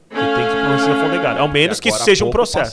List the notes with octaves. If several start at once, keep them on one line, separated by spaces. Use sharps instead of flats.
A3 C#4 F5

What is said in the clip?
Porque tem que ir para um receita alfandegário. Ao menos que isso seja um processo.